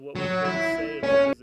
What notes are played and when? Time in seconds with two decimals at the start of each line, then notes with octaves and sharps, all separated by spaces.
0.16 F#3
0.45 E4
1.03 C#4 C#5